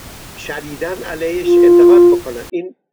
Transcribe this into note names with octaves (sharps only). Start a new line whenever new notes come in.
F4